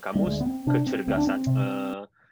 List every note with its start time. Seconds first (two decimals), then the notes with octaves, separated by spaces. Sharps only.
0.15 G3
0.27 D2 G#3
0.41 B3
0.46 C4
0.67 C3 D4
0.87 C4
1.07 D2 C4
1.17 D4
1.27 C4
1.47 C3